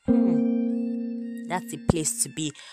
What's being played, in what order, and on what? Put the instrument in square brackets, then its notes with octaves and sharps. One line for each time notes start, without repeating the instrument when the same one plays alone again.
[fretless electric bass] A#3 C4